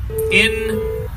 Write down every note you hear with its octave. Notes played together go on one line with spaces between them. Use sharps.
A4
G#4
A4
B4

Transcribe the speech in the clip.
in